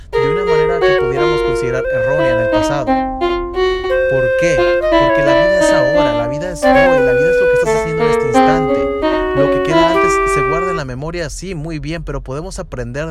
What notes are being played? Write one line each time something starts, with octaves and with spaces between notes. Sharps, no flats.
G#4 A#4
A#4
F#4 C#5
A#4
F4 A#4
C5
E4
D#4
C4
F4
F#4
C5
F4
D#5
E4 D5
C#5
E4 D5
D#4
D4
C4 D5
C#5
C5
B4
A3 A4
A#3
C4 G#4
C#4
D#4 F#4
C#4
E4 F4
G4